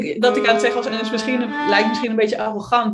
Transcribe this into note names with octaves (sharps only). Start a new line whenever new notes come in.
G#3
A3
D4